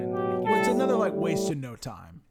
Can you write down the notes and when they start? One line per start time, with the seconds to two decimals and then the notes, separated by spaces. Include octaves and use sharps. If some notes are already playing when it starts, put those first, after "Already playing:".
Already playing: B2 F#3
0.13 G4
0.45 A2 G3 A4
1.08 A2 G3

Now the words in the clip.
And then he gets. Well, it's his- another like wasting no time.